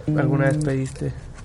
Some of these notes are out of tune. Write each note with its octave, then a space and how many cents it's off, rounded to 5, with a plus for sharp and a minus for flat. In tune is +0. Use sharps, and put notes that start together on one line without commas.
D#3 -45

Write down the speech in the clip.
alguna vez pediste.